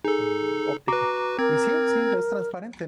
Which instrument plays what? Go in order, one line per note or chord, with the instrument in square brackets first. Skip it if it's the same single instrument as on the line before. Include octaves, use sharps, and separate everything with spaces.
[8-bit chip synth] D#4 A4 [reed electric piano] G#4
[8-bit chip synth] F#4 B4 [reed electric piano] A#5 D6
[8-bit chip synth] C4 G#6 [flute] A#4